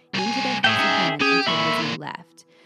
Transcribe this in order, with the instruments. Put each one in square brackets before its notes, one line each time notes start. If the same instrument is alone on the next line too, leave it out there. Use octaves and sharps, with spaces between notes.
[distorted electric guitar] C2 G#5
[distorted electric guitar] A2 [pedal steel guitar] G#4 E5 G5
[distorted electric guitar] C#4 D#4
[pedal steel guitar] C#4 G#4 [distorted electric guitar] G4
[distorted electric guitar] A#2 D3 [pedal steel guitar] E5 B5 C#6